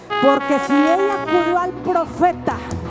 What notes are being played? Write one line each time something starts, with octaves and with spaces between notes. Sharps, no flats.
G#4
C#4
C#4
C#4
D#4